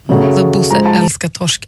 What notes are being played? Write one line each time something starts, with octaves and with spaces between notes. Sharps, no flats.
F#2 C#3 F#3 A3
G#2 F3 G#3 A#5
A5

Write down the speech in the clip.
Mm. Alltså, Bosse älskar torsk.